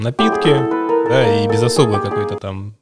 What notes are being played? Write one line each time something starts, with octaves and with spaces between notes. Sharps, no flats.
F#3 A3 C4 E4 G4
G#4
A4
A4
B4
A#4
A4
A#3 D#4 A#4
A4
G#4
G4
G#4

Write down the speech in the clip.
напитки, да, и без особой какой-то там